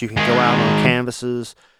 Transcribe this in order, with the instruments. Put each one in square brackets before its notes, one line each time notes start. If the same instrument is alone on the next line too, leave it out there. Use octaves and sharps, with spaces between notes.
[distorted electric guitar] D#3 G#3